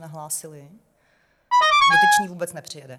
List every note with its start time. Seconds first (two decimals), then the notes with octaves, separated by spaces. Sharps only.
1.52 B5
1.62 D#5
1.71 D6
1.81 C#6
1.91 G#5